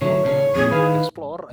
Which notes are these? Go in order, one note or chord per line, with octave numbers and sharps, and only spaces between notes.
D3 F#3 A3 C#5
C#3 C#4 D4
F2 A#2 G#4
D#3 E3 B4 F5